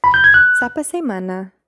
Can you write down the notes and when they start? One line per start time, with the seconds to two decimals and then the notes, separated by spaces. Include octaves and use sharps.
0.04 B5
0.14 G6
0.24 G#6
0.34 F#6